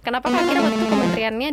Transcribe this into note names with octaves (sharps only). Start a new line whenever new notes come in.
B3
F4
C#4
A3
G#3
F3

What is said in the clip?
kenapa akhirnya waktu itu kementeriannya